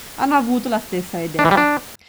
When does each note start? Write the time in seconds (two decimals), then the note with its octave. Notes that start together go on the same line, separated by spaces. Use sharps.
1.39 D4
1.45 E3
1.51 G3
1.57 D4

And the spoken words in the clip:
hanno avuto la stessa idea.